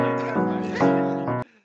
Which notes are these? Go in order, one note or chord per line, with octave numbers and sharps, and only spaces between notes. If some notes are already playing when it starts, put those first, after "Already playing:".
Already playing: B2 A#3 C#4
G#2 F#3 B3
C#3 F#3 C#4 E4 A#4
B2